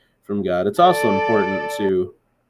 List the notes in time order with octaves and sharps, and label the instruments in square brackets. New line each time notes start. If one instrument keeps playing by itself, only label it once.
[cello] A4 D5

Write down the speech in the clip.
from god. It's also important to